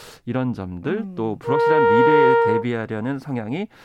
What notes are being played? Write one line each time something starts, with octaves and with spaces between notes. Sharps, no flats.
A#4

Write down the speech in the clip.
이런 점들 음. 또 불확실한 미래에 대비하려는 성향이